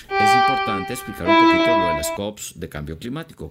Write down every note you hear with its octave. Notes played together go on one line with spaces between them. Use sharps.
G4
E4